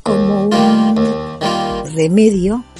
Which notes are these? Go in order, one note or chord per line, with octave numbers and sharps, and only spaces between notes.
D#2
D#3 G3 A#3 F4
D#2
D#3 G3 A#3 F4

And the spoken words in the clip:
como un remedio